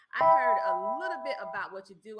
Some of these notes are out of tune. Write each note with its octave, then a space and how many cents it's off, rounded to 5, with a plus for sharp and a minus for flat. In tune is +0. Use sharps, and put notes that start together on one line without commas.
E5 -20 G5 +0 B5 +0